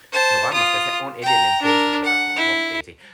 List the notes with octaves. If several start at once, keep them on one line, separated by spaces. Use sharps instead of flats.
C5 A5
F4 D#6
G5 A#5
D4 A#4
F#5
E4